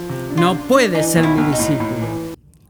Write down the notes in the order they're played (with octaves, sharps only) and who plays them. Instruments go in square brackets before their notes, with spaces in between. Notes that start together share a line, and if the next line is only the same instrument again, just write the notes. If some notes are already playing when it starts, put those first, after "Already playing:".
Already playing: [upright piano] F3
C3
D4
[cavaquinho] F4
[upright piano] D4
D4
[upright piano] E3 [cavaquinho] D#4
[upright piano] B1
[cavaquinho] E4
[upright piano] B1
[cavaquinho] D#4
[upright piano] A2
A2
E3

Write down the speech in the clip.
no puede ser mi discípulo.